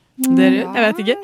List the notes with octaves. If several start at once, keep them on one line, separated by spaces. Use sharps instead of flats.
C4